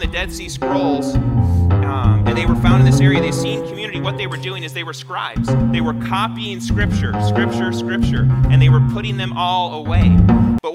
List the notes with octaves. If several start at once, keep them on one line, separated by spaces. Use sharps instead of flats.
E3
A#2
C3
C#3
C3
A#2
F2
G2
G#2
A#2
A#2
A#2
C3
C#3
E3
C#3
C3
A#2
C3
A#2
G#2
F2
G2
G#2
A#2
C#3
C3
A#2
C3
A#2
G#2
G2
F2
G2
A#2